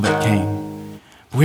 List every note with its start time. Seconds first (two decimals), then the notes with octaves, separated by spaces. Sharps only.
0.04 G#2 D#3 F#4 C#5 G5